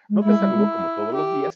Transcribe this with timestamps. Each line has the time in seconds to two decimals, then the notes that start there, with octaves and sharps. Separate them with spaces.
0.09 G#3
0.23 G#3 E4
0.39 G3
0.54 G#3
1.14 G4